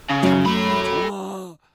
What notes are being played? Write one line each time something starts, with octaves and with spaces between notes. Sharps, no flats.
C#3
F#2
A4 B5